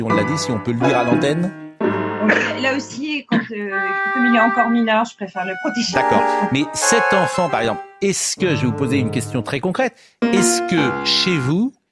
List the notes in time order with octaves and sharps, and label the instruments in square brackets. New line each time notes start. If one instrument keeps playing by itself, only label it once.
[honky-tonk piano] G2 E3 B4 B5 D6 B6
C#4 F4 F#4 B4 E5 G#5
D#3
G#2 F#3 G3 A3
[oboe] G4
[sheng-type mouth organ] F#5
A#3 D4 G4 G#4 A#4
D#4
A4 C5 C#5 F#5 G#5
C6 E6
G4
[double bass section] G#2 D3
G#2
[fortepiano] A#3
F4
C#2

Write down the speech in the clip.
on l'a dit, si on peut le dire à l'antenne. Là aussi, euh, comme il est encore mineur, je préfère le protéger. D'accord. Mais cet enfant, par exemple, est-ce que, je vais vous poser une question très concrète, est-ce que chez vous,